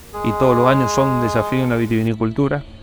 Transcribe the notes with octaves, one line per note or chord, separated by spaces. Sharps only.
G#3 G#4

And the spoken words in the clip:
y todos los años son un desafío en la vitivinicultura